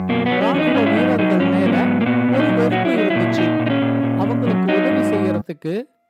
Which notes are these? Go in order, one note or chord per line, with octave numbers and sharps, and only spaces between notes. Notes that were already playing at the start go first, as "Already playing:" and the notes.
Already playing: F#2
B2 A#3
B3
F#3
C#4
E2 C#4
D#4
B3
G#2 C#4
E4
F#3 D#4
F#3 D#4
G#2 C#4
F#3 A#3
B3
G#2
A#3
A#2 B3
A#2
C#4
D#4
F#3
F#3 F#4
E4
F#3 D#4
E4
A#2
A#2 D#4
A#2
D#4
C#4
A#2
A#2
A#2
F#3
F#3 D#4
G#2
G#2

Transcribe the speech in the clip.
ராணுவ வீரர்கள் மேல ஒரு வெறுப்பு இருந்துச்சு. அவங்களுக்கு உதவி செய்யறதுக்கு